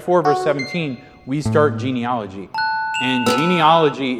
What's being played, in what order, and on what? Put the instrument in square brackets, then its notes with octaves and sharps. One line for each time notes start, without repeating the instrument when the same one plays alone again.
[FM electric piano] F#4
C7
[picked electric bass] A2
[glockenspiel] A5 F#6
E7 F7
[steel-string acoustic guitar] B3 G4 G#4 [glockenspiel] E6
[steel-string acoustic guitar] B4